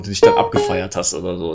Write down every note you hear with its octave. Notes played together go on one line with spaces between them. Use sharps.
A#4
G#4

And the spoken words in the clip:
du dich dann abgefeiert hast oder so.